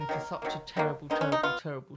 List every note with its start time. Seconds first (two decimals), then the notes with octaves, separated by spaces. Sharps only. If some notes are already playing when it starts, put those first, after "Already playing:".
Already playing: A#4
0.09 D#3 F#3 A#3
0.42 D#3 F#3 A#3
0.77 D#3 F#3 A#3
1.10 D#3 G#3 B3 D#4
1.21 C#4
1.32 D#4
1.43 B3 F4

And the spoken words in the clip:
into such a terrible, terrible, terrible,